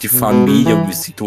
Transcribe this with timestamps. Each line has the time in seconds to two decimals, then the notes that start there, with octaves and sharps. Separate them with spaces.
0.11 B2
0.30 B2
0.47 C#3
0.65 E3